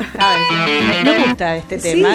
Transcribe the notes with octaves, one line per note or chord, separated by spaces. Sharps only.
B4
B4
E3
D3
A2
F3
A3
B2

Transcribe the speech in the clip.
¿Sabes? Eh, Me, me gusta este Sí, tema.